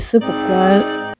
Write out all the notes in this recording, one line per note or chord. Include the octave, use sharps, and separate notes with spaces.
G#2 C4 D#4 D5